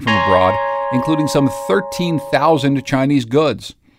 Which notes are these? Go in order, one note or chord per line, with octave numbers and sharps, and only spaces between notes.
C#5 G#5 A#5 C6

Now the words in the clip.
from abroad, including some 13,000 Chinese goods.